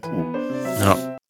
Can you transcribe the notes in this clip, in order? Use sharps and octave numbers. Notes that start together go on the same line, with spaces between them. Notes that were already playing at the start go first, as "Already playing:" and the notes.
E3 B4
B3
D4 C5
C3 D5
F#3 E5
C4
C3